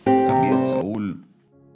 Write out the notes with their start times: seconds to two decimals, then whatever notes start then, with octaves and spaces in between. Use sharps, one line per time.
0.06 C4 G4
0.29 C3
0.51 G3 C5